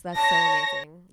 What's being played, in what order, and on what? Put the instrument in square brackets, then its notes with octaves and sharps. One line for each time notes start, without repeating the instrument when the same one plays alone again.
[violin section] C#5 A#6 [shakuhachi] A5